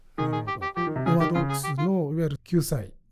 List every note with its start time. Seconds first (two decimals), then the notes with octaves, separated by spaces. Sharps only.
0.18 D#3 G#4
0.33 G#4
0.48 G4
0.62 G4
0.76 F3 G4
0.87 D#3
0.96 C3
1.06 C#3 G#4
1.20 D#3 G4
1.35 C#3 F4
1.50 G#4
1.64 G4
1.79 F4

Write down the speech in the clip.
なるほど。オアドークスのいわゆる救済。